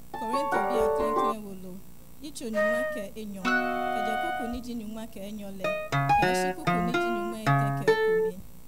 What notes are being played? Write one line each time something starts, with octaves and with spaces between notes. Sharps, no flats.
A5
C#5
G3 A#4 F#5
A4
D4 A#4 C6
G4 C5 D6
D#5
B3 F#4 D#5 F5 F#5 E6 F#6
D#5
C#3
G#5
F#3
F3
F4
C#3
A4